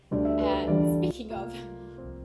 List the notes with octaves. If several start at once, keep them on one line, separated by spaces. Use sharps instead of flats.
D2 D3 G3 D5
E5
B4
B4
E2 D3 G3 D5